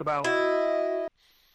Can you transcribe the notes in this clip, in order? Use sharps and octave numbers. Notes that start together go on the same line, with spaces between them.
E4 F#4 D#5